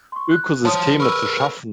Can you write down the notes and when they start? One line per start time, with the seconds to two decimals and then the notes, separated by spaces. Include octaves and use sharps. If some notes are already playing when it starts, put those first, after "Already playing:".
0.12 C6 C#6
0.31 F#6
0.65 C5 C#5 A5 C6 D#6
1.00 A#4 B4 B5 C#6 E6